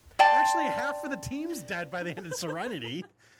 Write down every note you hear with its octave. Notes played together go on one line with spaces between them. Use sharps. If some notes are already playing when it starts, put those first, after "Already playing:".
D5 G5 A5 C6